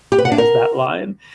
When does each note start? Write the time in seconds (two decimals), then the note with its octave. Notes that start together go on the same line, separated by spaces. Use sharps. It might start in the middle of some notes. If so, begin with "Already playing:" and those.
0.12 G4
0.18 B4
0.25 F#5
0.32 D4
0.38 A#4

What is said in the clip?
he has that line.